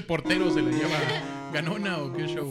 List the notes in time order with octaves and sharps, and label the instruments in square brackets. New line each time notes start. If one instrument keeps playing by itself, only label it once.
[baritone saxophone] F#3 [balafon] D#4
[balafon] F4
D#4
[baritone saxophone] D#3
C#3
F3
F3
[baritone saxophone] D#3 [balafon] F4